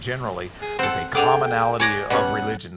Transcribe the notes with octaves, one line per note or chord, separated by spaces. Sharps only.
G#4
C4 A4 F#5
D4 G#4 A4 D5 F#5 G5 F7
C#5 D5 F#5 G#5 G#6 A#6
B2 G3 C#4 F#5